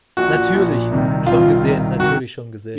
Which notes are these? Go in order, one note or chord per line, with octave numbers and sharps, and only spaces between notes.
A#1 A#2 F#4
A#1 A#2
C2 C3 D#3
C2 C3 D#3 F4
C2 C3 D#3
C3 D#3 F#4